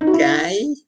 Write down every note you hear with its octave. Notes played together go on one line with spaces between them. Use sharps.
D#4
F#4
E4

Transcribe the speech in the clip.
cái